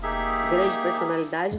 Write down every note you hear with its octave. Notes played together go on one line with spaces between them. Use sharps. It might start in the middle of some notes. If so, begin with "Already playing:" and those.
A#3 D#4 G4 G#4 E5